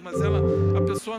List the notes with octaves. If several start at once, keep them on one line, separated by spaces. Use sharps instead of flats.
F2 D3 F3 G4
G2 F3